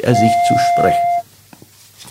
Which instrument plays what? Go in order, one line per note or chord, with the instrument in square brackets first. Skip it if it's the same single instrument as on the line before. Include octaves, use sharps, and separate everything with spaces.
[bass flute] F5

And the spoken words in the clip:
er sich zu sprechen.